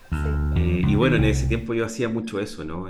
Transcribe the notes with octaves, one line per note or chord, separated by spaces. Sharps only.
D2
E2
C#2
D#3
C2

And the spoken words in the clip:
Sí. Eh, y bueno, en ese tiempo yo hacía mucho eso, ¿no?